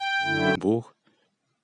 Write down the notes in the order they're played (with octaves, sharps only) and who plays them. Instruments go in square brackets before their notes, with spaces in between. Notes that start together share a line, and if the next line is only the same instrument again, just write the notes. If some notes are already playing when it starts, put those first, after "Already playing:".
Already playing: [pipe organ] G5
F#2 D3 A3 E4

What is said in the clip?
Бог,